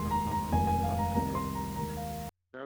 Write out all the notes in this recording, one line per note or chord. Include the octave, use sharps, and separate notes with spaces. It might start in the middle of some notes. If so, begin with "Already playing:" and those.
Already playing: F1 D#2 D#3 G#3 C6
A#5
A#5
F1 F2 D#3 G#3 G#5
G#5
F5
A#5
C2 C3 D#3 A#5
C6
A#5
D#2 D#3 G#3 A#5
F5